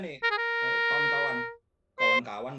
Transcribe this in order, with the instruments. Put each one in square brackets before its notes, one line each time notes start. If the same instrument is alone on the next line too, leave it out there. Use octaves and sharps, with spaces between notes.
[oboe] A#4
G#4
A#4
C5